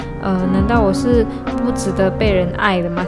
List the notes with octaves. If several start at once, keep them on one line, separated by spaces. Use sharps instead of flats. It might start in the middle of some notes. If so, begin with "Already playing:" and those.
Already playing: E2 C#3
B3 C#4
B3 C#4
D#2 C#3 A#3 C4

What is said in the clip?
呃，难道我是不值得被人爱的吗？